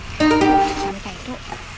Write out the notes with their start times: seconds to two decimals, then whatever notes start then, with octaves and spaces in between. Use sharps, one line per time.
0.20 D#4
0.31 A#4
0.41 G4